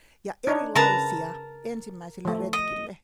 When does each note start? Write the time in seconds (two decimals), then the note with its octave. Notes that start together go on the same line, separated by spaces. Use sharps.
0.47 D4 D#4 C#5
0.75 C#3 A#4 B4 A5 A#5
2.25 F3 A3
2.53 D#5